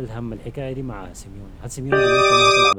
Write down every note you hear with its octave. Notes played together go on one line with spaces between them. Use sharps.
G4 D5 D#5 D6 D#6